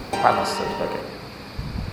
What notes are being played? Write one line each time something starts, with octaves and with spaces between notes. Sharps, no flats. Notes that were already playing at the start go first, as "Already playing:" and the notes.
G3 A4 G5 A#5 B5